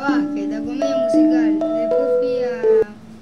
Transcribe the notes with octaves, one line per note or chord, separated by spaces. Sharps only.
D4
E5
D#4
E5
B4
A4